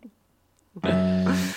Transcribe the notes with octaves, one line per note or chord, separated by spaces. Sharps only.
F#2